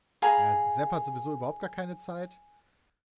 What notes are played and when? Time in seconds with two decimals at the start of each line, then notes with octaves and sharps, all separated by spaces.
0.22 G#4 F5 A#5 B5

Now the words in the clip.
Ja, Sepp hat sowieso überhaupt gar keine Zeit.